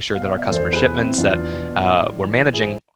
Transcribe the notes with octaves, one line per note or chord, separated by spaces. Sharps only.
B2 F5
E5
D5
E2 A4 C5
G#4 B4
B2
C4 E4
E2 D4 F4
B2
A2
E3
A2 E4 G#4
C5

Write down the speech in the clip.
sure that our customer shipments that uh, we're managing